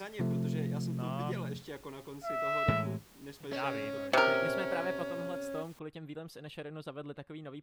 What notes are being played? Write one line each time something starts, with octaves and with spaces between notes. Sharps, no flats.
C3 F3 A3
E5
A2 E3 G#3
C#4
C3 C#4 A#4